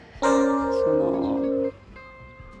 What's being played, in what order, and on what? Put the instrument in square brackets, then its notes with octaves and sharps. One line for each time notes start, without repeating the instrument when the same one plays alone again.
[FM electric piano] C#4 A#4 C5 D5